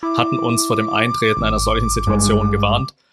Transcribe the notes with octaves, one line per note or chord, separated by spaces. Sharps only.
E4 D6
G#1
G2 G#3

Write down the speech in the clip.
hatten uns vor dem Eintreten einer solchen Situation gewarnt,